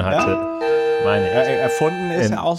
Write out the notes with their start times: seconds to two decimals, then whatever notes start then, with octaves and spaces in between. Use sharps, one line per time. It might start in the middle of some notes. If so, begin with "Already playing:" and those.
0.18 E4 D#6 E7
0.61 A#4 G5 A5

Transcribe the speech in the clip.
Echt? hatte. Ja? Meine ich. Ja, erfunden ist ähm, ja auch